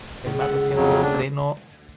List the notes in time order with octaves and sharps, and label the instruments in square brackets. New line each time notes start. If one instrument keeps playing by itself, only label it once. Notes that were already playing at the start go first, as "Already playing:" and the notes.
[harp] C#2
A4 F#5 E6
[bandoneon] F2 C#3 F#3
[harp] A3 A#3 [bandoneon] D4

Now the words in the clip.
el más reciente estreno